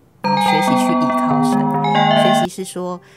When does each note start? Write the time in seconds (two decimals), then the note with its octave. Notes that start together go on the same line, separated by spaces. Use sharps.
0.24 G3 A#5
0.37 G#5
0.46 G3 G5 A#5
0.67 B3
0.89 B3
1.10 B3
1.31 D#3
1.52 G#3
1.74 D#3
1.84 G#5
1.95 A#3 D#5 G5
2.11 E5
2.17 A#3
2.25 G5